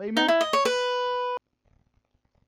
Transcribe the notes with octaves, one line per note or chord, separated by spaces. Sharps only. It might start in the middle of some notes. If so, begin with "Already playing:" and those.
D#4
E4
D#5
C#5
B4